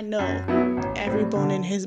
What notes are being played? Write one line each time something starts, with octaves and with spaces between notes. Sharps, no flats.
F#2
F#3 B3 E4
A1
A2 G3 C4
D3